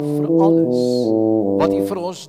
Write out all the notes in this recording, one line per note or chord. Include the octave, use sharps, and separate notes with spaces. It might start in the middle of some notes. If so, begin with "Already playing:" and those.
Already playing: D3
E3
B2
A2
G2